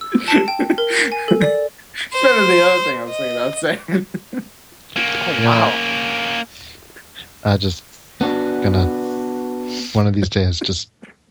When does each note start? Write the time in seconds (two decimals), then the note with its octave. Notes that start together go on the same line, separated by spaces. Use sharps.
0.01 E6
0.28 A5
0.48 G5
0.78 A#4
1.12 G#5
1.28 A4
1.42 D5
2.13 C5
3.09 D#5
4.96 A#3 C#4
8.21 B3 D4 F#4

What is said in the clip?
it's better than the other thing I was thinking about saying. Oh, wow. I just gonna one of these days just